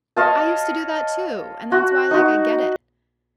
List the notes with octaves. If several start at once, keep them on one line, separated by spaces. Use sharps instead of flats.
C#5 D#5 F5 A5
F#4
D#4 F#4